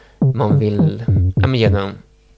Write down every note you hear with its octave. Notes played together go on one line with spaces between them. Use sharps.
C3
C#3
D#3
F#2
F2
F#2
F#2
F#2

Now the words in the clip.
man vill ja, men ge den